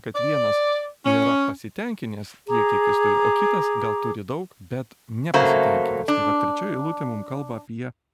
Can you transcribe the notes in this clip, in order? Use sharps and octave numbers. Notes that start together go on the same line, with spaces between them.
D5
C#4
G#4 A#5 D6
C#3 F#3 A3 A#3 C5
D4